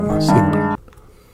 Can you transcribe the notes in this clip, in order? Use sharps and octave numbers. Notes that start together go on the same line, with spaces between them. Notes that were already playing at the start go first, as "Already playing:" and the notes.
Already playing: G#3
D#3
G2
G#3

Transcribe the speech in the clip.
más siempre.